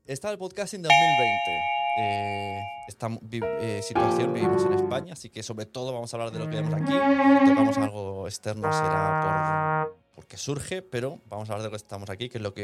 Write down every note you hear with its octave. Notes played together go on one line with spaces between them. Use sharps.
F5 G#5 C#7 D7 F7
A#4 E5
A#2 F3 F4 G4 A4 G5 G#5 D6
G2 D3 F3 F#4
D#3
C#4
D#3